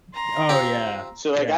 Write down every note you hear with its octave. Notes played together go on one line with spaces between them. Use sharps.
A#5 C6
C4 F4 G4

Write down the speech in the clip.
Oh, yeah. So like Yeah.